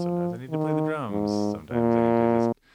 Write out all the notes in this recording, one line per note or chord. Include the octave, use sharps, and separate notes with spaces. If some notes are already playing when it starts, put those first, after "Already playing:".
Already playing: F3
D#3
G#2
A#2